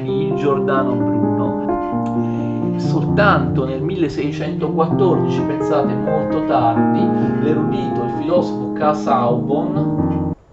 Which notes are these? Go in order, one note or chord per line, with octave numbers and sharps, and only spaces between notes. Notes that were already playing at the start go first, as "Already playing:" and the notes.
Already playing: C3 C4
G3
F4
G3
D4
D4
G#3
D4
F4
A#2
A#2
D4
F3
D3
F2
D3
D#3
G4
G4
D#3
F3
F3
C3
F3
D#4
G#4
G#3
C5
D#4
D#4
A#2
G#3
C3
F4
C3
F4
D#4
G#3
D#4
G#3
A#3
D#3
D4
D#3
F2